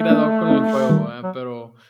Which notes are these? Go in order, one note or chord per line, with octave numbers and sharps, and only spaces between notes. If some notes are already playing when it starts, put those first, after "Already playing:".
Already playing: A3
A#3 D4
C4 D#4
D#3 G3
F#3